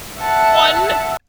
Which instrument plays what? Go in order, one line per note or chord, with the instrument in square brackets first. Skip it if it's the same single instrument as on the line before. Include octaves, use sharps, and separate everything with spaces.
[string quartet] E5 F#5 A5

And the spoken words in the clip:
One